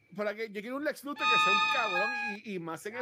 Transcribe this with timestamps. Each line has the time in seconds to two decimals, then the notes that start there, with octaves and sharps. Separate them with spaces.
1.18 A5 D#6
1.95 G#5